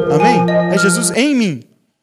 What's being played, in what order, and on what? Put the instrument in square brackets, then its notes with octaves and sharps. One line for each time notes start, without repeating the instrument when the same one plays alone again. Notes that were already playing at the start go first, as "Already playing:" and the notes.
Already playing: [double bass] F3 [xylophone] A#4
[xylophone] G#5
D#5
F6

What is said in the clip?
Amém? É Jesus em mim.